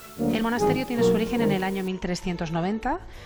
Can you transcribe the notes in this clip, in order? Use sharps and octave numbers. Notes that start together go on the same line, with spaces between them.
D2 D3 F#3 A#3
G#1 G2 E3 G#3 G#4
B1 B2 F#3 A#3 A#4
G1 G2 D#3 G#3 C4 A#4